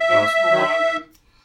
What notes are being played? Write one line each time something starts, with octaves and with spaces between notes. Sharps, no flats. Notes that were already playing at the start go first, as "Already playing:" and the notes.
Already playing: E5
G#2
D#3 F#3